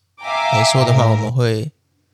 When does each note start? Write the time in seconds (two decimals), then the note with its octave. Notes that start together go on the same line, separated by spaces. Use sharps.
0.21 E5 F5 G5 G#5 A#5 D6
0.76 A2 A#4